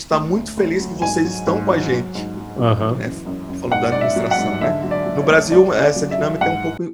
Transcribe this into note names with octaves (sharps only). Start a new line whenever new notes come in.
D2
D2
D2
F#3
G#2 G#5
F#3
G#2
F#3
F#3
G#2
F#3
F#3
E3
F#2
F#2
F#2
G#2 F#5
G#2 D5
E5
F#3
F#5
G#2
D3 E5
F#3
D5
F#3
C#5
D2
C#2 D5
C#3
D5
F#3
E5
F#3
G#2 F#5